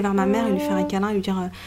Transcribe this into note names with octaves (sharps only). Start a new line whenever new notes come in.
C4
D4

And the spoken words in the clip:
vers ma mère et lui faire un câlin et lui dire euh,